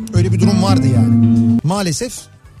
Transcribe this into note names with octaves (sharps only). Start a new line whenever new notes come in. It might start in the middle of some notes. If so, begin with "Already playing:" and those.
Already playing: A3
A2
A2 A3
A2 C4
A2 A#3
A2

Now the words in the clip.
Öyle bir durum vardı yani. Maalesef